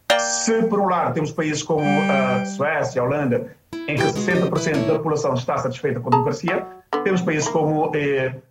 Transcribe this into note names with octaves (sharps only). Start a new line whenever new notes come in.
A#3 A#4 D5 G5
G3 G5
E4
A3 E4 G4 B4 G5
G#3 F4 F#4 G#4 F#5
G4 D#5
E4 B4
D#3 A3 A#3 D#4 E4 C#5
G#4 A5 A#5
F#3
D3 B3
A#3 E4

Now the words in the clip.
Se, por um lado, temos países como a Suécia, a Holanda, em que 60% da população está satisfeita com a democracia, temos países como eh,